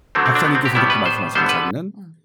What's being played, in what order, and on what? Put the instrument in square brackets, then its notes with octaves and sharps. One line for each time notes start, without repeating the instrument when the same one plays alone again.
[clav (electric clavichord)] D3 F#3 A3 C4
C4
D4
B3
C4
G4
A2 G3 B3 E4
B4
C5
D3 G3 B3 C5
B4